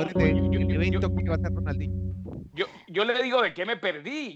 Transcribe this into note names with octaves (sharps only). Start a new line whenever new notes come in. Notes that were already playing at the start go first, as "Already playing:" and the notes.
C2 F#2 F#3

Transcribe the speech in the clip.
pero, yo- yo- evento yo- que iba a hacer Ronaldinho. Yo, yo le digo de qué me perdí.